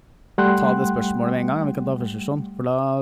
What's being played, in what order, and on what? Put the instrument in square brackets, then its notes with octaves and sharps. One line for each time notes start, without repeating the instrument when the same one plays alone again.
[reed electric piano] G3 A3 F#5 G5 C6 F#6